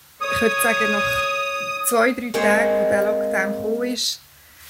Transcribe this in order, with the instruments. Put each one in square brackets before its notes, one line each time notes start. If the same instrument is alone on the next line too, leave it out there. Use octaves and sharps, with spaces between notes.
[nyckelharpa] C#5 [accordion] D#6
[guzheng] G#3 A#3 C4 G#4 C5 C#5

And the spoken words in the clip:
Ich würde sagen, nach zwei, drei Tagen, wo der Lockdown kam, ist,